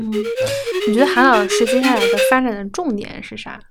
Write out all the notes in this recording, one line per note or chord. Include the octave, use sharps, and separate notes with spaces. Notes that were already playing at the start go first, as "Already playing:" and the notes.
G#4
A#4
C5
C#5
A#4
F#4
G#4
F#4
F4
F#4
G#4
C5
C#4
C5
A#4
C5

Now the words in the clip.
嗯嗯，你觉得韩老师接下来的发展的重点是啥？